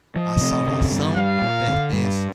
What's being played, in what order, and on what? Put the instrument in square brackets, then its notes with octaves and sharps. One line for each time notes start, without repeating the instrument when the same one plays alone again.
[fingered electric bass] F3 [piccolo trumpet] D#5
[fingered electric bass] C3
D3
G2
[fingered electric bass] G3 [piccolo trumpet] F5
[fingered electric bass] A#2
D3
G2